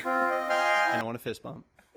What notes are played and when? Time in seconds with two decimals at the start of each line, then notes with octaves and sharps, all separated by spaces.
0.05 C4 F4
0.30 D#5
0.50 D#5 F5 G5 G#5 C6 F6
0.86 E4